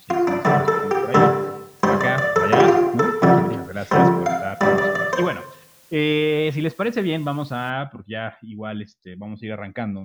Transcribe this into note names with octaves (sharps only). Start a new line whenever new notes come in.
F4
D4
G2 D3 G3 D5
A4
G4
G2 D3 G3 A4
G2 G3 C5
D5
D5
A4
G2 G3 F4
G4
F4
A4
F2 D3 G3
F2 D3 G3 C5
F5
G2 G3 D5
D5
D5
C5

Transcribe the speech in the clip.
Si, si nos están escuchando por ahí, por acá, por allá, ¿no? Pues muchas gracias por estar con nosotros. Y bueno, eh, si les parece bien, vamos a, porque ya igual este, vamos a ir arrancando,